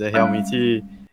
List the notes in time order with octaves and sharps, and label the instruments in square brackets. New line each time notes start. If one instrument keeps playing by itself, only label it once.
[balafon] G3 G#3 C#4 F5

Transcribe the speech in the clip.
É realmente